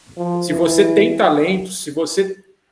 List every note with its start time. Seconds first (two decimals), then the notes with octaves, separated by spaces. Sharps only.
0.17 F3
0.49 E3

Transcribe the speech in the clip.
se você tem talento, se você